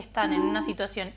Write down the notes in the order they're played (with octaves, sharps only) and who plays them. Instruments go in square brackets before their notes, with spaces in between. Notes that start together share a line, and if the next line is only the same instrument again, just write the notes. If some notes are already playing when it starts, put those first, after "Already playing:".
[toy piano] D#4
D4
F#4
E4